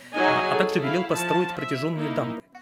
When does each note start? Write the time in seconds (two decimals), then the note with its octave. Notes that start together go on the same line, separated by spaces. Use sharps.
0.14 F#3 D#4 G#4 D#5 G#5
0.49 G#4 A4
0.81 E4 F5
1.12 F3 A5
1.57 E5
1.97 A#3 D#4 E4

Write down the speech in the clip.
А, а также велел построить протяженные дамбы,